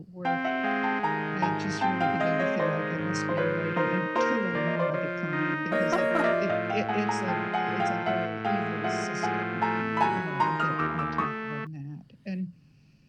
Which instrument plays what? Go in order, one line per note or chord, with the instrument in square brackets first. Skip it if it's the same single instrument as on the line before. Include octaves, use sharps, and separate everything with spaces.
[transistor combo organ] C4 [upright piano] F5 G5
[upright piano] E5 F#5
[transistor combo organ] G#3 [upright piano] F5 G5
[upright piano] G5 A5
[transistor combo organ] D#3 [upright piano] G#5 A#5
[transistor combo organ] G#2 [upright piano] G#5 A#5
[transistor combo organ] C4 [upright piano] G5 A5
[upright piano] F5 G5
[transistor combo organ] G#3 [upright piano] D#5 F5
[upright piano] C#5 D#5
[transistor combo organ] D#3 [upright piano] C5 D5
[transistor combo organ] G#2
[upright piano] C5
[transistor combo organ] F3 [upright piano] B4 C#5
[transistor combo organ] D#4 [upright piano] A#4 C5
[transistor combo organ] A#3 [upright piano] A#4 C5
[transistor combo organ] F3 [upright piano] D5
[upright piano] D#5
C5 D5
[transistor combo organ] F3 [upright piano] C#5 D#5
[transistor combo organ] D#4
[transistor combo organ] A#3 [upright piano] C#5 D#5
[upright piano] C#5 D#5
[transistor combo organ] F3
[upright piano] D#5
D5 E5
[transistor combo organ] A2 [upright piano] D#5 F5
[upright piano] F5 G5
[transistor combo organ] G#3 [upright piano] F#5 G#5
[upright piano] G#5 A#5
[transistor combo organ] F3 [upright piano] G5 A5
[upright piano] F#5 G#5
[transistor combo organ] A2
[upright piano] F5 G5
[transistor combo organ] A2 [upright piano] E5 F#5
[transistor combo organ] G#3 [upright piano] F5 G5
[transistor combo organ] F3 [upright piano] E5 F#5
[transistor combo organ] A2 [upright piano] F#5 G#5
[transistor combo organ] A3 [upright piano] G#5 A#5
[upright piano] B5
[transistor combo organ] F#3 [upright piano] G#5 A#5
[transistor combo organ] D#3 [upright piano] A#5 C6
[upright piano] D#6 F6
[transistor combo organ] D#2 [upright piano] D6 E6
[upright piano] D6 E6
[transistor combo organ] A3 [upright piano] C#6 D#6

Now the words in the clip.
where I just really began to feel like I must be a writer in total moral decline because it, it, it, it's a it's a whole evil system mm. that I tackle in that and